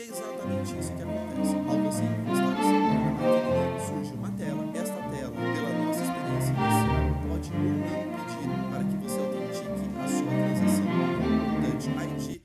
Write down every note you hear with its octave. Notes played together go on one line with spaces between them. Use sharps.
F3 C4 G4 C5
G2 F3 C4 F4 C5
F2 C3 D#3
F3 A3 D#4
D3 G3 C4 D#4
C3 G3 A#3 D#4
A2 F3 A#3
C3 G3 C4 F4
G3 A#3 D4 A4
D2 C3 D#3
F3 A#3 D#4 G4 C5
F2 C3 F3 A3
G2 D3 G3
C2 A#2 G3
D#3 A3 D#4
G3 A#3 D4 A4
D2 C3 G3
A#2 F3 C4 F4 A#4
F3 A#3 D#4
F3 C4 F4
C2 C3 D#3
A2 A3 D4 G4 A#4
D2 C3 D#3
D#2 D3 G3
G2 D3 F3 A#3
F3 C4 D#4
F3 A#3 F4 A#4
C2 C3 F3 C4 F4
C2 C3 D#3 G3
G3 A#3 D4 G4 C5
A2 F3 C4 G4 D5
D2 C3 G3 A#3
D3 G3 C4 F4
C3 G3 A#3 D#4
G2 F3 A#3 D#4
C3 F3 A#3 F4
D#2 D#3 A3 C4 G4
D2 C3 D#3 A#3
D#2 D3 A3 C4